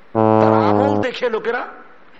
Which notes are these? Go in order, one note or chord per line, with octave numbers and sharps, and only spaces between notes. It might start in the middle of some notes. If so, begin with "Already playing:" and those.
A2
G#2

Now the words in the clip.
তার আমল দেখে লোকেরা